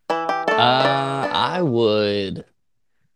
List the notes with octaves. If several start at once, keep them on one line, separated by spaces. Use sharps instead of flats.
E3 E4
G4
A3 D4 A4
E5
E3 D5
B3 D4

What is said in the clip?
I would,